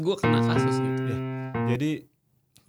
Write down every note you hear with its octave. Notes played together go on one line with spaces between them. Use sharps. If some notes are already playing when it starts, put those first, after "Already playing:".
A#2
C3
A#2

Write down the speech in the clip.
gue kena kasus gitu. Ya, jadi